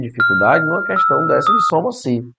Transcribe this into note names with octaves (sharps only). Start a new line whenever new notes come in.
F6
E6
D#6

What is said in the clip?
dificuldade numa questão dessa de soma-se.